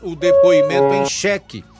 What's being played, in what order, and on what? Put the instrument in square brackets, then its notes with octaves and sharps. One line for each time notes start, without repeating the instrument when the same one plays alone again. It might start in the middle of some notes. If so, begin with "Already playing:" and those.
[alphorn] C#5
C#3